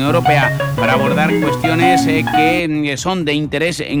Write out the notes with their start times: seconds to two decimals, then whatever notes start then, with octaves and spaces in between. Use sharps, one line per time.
0.08 B2
0.25 C#3 F#5
0.42 C#3 D#5
0.60 C#3 C#5
0.77 A#2 B4
0.85 C#5
0.92 B4
0.95 G#3 C#5
1.06 B4
1.12 F3
1.29 D#4 G#4
1.42 C#5
1.47 B2 B4
1.64 B2 F5
1.81 C#4 F#5
1.98 A#2
2.16 A#2
2.27 G#5
2.33 D#4 F#5